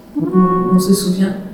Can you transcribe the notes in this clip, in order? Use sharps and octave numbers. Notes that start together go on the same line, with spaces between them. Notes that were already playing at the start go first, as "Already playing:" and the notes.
D4
E3
F4
F#4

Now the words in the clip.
on, se souvient